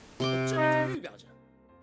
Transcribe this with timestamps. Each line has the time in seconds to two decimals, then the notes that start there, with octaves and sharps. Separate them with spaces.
0.20 C3 C6 D6
0.56 D#4